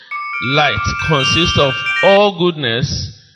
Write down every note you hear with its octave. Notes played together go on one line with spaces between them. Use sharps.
D6 C#7
F6 D7
E7
F6 D7
D6
G6 E7
G7
D6 F7
D6 G7
G6 F7
G6 D7
A#6